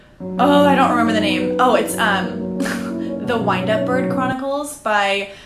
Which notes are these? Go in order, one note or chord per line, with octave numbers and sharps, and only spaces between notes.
F#3
F#3
F#3
F#3
D#4
F#3
B3
B4
B3
E4
F#3
F#3
A#3
F#3
C#4
A#3
E4
C#4
B2
F#3
C#4
C#4
F#3
B2